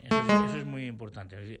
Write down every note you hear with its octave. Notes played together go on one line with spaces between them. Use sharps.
A3
G#3